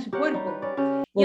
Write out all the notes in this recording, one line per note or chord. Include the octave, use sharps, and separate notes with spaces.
G4 A#4 C#5 F#5
G3 D#4
B4
C#4 D5
C#3 C#4 G4